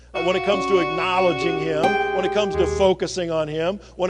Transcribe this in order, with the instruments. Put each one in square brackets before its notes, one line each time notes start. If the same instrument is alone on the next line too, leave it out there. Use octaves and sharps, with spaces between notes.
[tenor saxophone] F#4 [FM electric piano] F5
[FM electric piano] C#4 D5 [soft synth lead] C#6
[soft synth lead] G4
[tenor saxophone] G#3 [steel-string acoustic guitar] G5
[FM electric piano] D#2 [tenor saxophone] G#3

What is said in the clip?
uh, when it comes to acknowledging Him, when it comes to focusing on Him, when